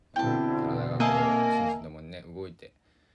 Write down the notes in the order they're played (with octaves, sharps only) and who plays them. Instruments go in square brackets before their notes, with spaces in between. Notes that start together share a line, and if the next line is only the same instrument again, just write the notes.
[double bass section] B2 D3 C4 [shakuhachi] E4 [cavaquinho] G5 A5
[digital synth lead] A#3 [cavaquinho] D#5 E5 A5 [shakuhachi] G#5